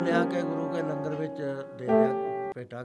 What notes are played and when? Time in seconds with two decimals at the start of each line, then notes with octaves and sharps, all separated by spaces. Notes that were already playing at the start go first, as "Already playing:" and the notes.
Already playing: F3 G3 C#4
0.11 A#3
1.89 A3 G4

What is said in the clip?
ਲਿਆ ਕੇ ਗੁਰੂ ਕੇ ਲੰਗਰ ਵਿੱਚ ਦੇ ਦਿਆ, ਭੇਟਾ